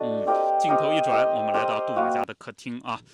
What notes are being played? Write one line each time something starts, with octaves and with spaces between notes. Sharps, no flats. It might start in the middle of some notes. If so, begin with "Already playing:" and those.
Already playing: D4 F#4 A4 D#5
C4 G4 A#4 D#5
C4 G4 A#4 D#5
C4 G4 A#4 D#5
C4 G4 A#4 D#5
A#3 F#4 A#4